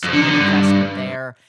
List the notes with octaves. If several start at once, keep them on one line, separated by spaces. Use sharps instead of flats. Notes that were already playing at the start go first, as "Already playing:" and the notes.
F2
D3
D#3
D3
G2